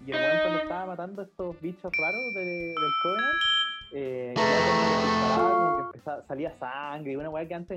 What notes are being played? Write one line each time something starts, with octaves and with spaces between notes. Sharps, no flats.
D#4
D7
E6
G#6
G7
F2 A3 G#4 B4 E5 A#5
F4 A4 F5 C#6